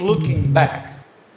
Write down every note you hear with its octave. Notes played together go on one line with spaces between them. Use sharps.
E3
D#3
C3
G2
C#3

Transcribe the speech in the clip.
looking back.